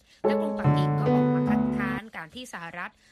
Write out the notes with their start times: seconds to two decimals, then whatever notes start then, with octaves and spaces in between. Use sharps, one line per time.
0.24 G#3 A4 C#5
0.64 D3
1.06 B3
1.47 D2